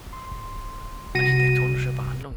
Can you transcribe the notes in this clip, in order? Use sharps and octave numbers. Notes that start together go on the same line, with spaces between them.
C6
C2 F#4 A#6 D#7